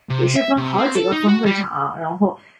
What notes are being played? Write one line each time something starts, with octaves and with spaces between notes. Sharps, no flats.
C3
E5
C3
C4
A4
D#4
F#4
G3